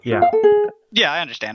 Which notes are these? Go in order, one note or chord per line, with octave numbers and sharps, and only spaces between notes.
F4
F5
A4
G#4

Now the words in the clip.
Yeah. Yeah, I understand.